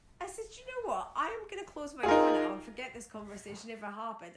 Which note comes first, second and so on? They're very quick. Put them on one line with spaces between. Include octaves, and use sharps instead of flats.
G#4 F4 A#4 D#4